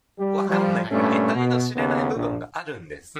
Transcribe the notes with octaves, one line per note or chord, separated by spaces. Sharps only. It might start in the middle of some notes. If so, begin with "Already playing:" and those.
G3
F3 G3
G2 A#2 A3 C#4
B2
D#2 C#3 B3
A#1